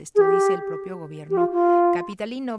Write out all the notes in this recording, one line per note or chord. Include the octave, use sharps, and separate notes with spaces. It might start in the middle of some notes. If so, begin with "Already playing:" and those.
G#4
G4
G4
F4
F4